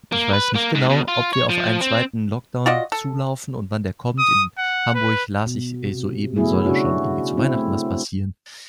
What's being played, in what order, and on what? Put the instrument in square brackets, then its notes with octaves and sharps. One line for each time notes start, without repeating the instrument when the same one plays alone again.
[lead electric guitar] A#3
B4
A#3
G#2
B2
F4
C#5
F3
C4
[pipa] F4 F#4 D5 D#5
A4
[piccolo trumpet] D#6
F#5
B4
[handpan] B2
C3
C#3 F#3 A3 B3 E4 G#4
C#3 D4 F#4
C4 E4
A3